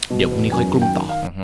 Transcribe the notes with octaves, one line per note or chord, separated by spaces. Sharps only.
B2
E2
F#2 G#5
D#3
G5
D#3
F5